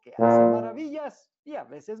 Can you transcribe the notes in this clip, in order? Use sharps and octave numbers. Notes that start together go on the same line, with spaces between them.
A#2